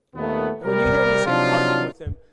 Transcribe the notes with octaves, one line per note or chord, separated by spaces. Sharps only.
D#2 A#2 D#3 A3 B3
C3 G3 A#4
C3 F3 F#3 D4 D#4 F4